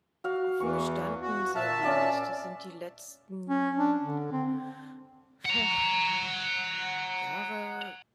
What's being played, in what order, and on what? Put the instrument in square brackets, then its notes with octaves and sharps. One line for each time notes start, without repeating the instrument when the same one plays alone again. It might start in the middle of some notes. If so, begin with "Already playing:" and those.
[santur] F#4 F5
[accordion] E2 E3 [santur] C#6
[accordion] F#4
[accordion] A#2 E5 A5 [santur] F5
[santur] C#4 D5 F5
[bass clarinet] C#4
D4
D3
C4
[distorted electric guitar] F#5 A#5